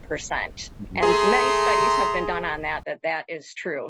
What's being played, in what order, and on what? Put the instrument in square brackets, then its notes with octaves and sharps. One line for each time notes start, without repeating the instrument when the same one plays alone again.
[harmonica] A3 A#5 C6 [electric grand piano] G#4